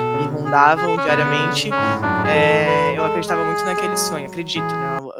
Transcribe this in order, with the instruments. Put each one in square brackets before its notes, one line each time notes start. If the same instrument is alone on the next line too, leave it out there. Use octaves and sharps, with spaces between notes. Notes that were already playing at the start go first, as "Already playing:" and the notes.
Already playing: [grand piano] B2 [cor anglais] A4
[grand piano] C#3
[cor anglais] G#4
G#4
A4
C#4
[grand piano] C#3 [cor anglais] B3
[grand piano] D3
C#3
[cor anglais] C#4
[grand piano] G#2
A2
G#2
[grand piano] F#2 [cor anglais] D4
[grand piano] G#2
[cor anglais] G#4
[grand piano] E3 [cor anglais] A4
[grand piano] A3
[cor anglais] B4
[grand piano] G#3 [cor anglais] A4
[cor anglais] G#4
[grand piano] G#3
F#3
[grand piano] E3 [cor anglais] G#4